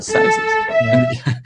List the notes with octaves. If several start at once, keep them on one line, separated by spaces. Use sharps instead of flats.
A4
E5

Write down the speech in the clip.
sizes. Yeah. And,